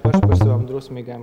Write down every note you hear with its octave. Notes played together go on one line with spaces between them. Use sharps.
A#2
G3
G#2
F#2
A2